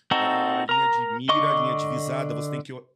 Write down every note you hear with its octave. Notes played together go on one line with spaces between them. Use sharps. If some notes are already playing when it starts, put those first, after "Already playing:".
C4 D#4 F#4 A4
A#4 A#5
D3 D#5 C#6 D6